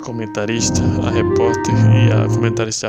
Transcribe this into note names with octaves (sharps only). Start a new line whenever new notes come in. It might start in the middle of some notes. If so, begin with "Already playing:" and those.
Already playing: D#4
G1 F2 C3 G3
F4
G4
D#4
A#1 A2 F3 A3 C4 D#4
G4
F4
F4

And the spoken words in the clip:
comentarista, a repórter e a comentarista